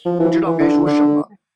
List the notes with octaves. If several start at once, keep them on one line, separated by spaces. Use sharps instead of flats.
F3
E3
E3
D3
D3